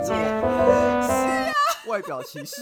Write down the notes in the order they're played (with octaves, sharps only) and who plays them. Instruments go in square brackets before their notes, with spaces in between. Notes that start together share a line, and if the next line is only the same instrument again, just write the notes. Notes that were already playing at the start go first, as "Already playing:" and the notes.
Already playing: [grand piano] D5 F5
[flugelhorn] A3
[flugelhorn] B3 [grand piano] C5 E5
[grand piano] C5 E5
B4 D5
[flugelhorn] C4 [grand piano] C5 E5